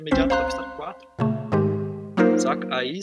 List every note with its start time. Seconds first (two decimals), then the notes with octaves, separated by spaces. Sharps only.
0.11 G1 C#2 C4 C#4 C5 B6
0.30 C5 F5 A#5 C6 F#6
1.19 A#2 C#3 A3
1.52 G#2 D#3 G#3 G4
2.17 F#3 A#3 D#4 F4 A#4 C5